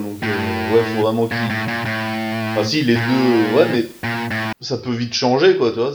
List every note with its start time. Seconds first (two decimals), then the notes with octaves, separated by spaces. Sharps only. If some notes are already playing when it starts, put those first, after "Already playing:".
0.23 A2
1.32 A#2
1.50 A2
1.68 A#2
1.86 A2
2.96 A#2
4.04 A#2
4.31 A2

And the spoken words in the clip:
Donc, euh, ouais, faut vraiment qu'il. Enfin, si, les deux, ouais, mais ça peut vite changer, quoi, tu vois.